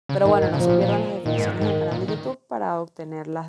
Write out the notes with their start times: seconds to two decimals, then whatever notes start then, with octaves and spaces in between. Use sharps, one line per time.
0.09 C#3
0.25 G#2 D#3
0.42 G#2
0.54 C#3
0.59 A#2 F3
0.69 A#2
0.81 A#2
1.25 A#2 D#3
1.38 G#2
1.58 G#2 D#3
1.91 A#2
2.08 D#3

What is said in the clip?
Pero bueno, no se pierdan las definiciones en el canal de YouTube para obtener las